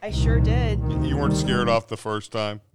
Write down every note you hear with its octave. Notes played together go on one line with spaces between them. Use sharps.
C2 A#2 D#3
D2 C3 D#3
D#3 G3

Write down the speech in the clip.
I sure did. You weren't scared off the first time?